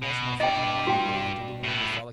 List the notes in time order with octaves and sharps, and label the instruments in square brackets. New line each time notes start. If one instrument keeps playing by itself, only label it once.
[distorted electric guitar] B2
[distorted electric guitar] G2 D5 [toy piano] D#5 G5
[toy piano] F#4 G5
[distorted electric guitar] A2 B3